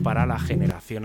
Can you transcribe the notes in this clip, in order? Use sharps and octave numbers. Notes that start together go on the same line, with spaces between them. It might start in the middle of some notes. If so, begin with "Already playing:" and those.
Already playing: E2 C#3 F3
E2
C#3 F3